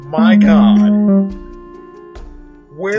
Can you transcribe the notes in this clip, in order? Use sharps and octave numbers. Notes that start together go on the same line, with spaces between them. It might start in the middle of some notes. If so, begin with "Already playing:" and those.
A3
G#3
G#3
G3